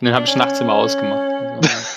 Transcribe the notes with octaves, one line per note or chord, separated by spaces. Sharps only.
D4
C#4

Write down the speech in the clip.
Und den habe ich nachts immer ausgemacht. Also,